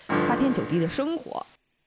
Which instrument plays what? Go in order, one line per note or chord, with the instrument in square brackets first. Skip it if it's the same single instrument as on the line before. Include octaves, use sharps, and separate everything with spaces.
[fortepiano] A1 G2 D3 F3